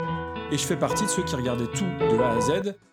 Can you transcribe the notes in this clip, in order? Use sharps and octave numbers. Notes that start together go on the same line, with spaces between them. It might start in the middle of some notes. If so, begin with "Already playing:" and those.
Already playing: E3 B4
E2
A3
C#3
E3 B4
E2
A3
C#3
E3 A4
B4
E2
B4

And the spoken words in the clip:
et je fais partie de ceux qui regardaient tout de A à Z,